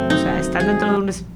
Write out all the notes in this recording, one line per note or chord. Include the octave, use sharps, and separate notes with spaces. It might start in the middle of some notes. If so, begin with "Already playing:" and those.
Already playing: F#2 C#3 F#3 A3 C4
D#4
G#4